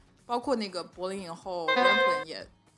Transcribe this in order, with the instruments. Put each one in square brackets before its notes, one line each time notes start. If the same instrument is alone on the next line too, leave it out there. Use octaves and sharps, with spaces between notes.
[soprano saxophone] C5
B3
C5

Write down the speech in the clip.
包括那个柏林影后 Ramplin 也